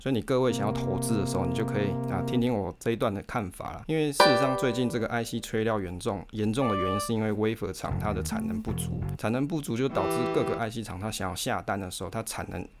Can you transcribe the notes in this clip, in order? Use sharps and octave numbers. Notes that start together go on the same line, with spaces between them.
C3 A#3
G4 B4 D5
D5
F1
D#2
A3
E1
F#1
E3 G4